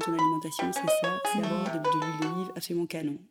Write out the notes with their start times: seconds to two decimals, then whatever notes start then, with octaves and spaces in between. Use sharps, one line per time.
0.01 A4
0.19 B5
0.59 G3
0.76 C#4
0.88 D#5
1.04 C#5
1.25 G#4
1.43 A3
1.66 C3
1.84 B4
2.02 A4
2.22 F#4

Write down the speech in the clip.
ton alimentation, c'est ça, c'est Mhm. avoir de, de l'huile d'olive absolument canon.